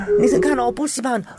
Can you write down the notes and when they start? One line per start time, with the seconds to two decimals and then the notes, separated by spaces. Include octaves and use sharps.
0.07 G#4
0.30 F#4